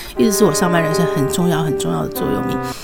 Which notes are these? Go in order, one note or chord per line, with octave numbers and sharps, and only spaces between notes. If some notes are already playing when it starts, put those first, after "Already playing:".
G#3 G4
D4
D4
G4
G4
G4
G4
D4
B3 C4
C3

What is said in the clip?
一直是我上半人生很重要、很重要的座右铭。